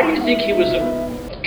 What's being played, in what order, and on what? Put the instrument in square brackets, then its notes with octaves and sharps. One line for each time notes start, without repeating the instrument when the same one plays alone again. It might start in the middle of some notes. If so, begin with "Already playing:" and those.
Already playing: [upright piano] G#3
[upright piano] B3 [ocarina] F#5
[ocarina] E5
[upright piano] D#4
B3
B3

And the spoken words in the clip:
do you think he was a,